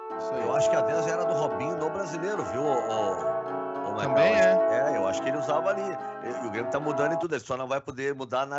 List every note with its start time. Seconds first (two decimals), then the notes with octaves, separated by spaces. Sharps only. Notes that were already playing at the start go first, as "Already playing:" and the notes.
Already playing: F#4 A4
0.10 A2 F#3 C4 E4
0.38 A2 F#3 C4 E4
0.66 F#3 A3 C4 E4
0.94 F#3 A3 C4 E4
1.23 D#3 A3 C#4 F#4
1.50 D#3 A3 C#4 F#4
1.78 F#3 C#4 F#4
2.06 F#3 C#4 F#4
2.34 D#3 G#3 C4 E4
2.62 D#3 G#3 C4 E4
2.90 C3 D#3 F#3 A3
3.18 C3 D#3 F#3 A3
3.46 C#3 F#3 C#4
3.74 C#3 F#3 C#4
4.02 A2 E3 A3 C#4
4.30 A2 E3 A3 C#4
4.58 E3 G#3 C#4 F#4
4.86 E3 G#3 C#4 F#4
5.14 C3 F#3 C4 E4
5.42 C3 F#3 C4 E4
5.70 G#3 C4 D#4
5.98 G#3 C4 D#4
6.26 C3 F#3 C#4
6.55 C3 F#3 C#4
6.82 C#3 G#3 C4 E4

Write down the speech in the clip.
Eu acho que a 10 era do Robinho no brasileiro, viu, o, o, o Também é. É, eu acho que ele usava ali. E, e, o Grêmio tá mudando e tudo, ele só não vai poder mudar na